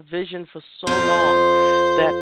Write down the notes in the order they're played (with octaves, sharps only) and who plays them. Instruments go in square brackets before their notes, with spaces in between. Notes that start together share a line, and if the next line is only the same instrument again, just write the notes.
[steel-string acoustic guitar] F2 F4 [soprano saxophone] C5